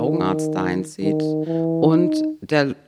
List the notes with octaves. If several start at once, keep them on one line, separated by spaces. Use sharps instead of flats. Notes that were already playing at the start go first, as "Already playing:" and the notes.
Already playing: D#3
D#3
E3
D#4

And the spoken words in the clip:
Augenarzt da einzieht. Und der